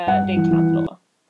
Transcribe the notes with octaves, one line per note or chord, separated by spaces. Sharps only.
G2 F#5
G2
E3
E3